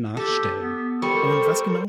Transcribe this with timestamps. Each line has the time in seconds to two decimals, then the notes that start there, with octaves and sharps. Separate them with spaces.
0.17 G4 A4
0.61 B3
1.02 G3 A4 A#4 C5 C#6